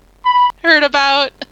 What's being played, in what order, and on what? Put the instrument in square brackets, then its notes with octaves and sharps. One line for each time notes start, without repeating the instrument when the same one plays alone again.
[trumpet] B5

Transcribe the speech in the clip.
heard about